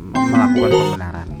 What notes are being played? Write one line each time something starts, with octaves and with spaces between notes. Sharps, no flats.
C4 G5 C6
B3
F#4 C5
D#3 F#4 A#4 C5 A5 A#5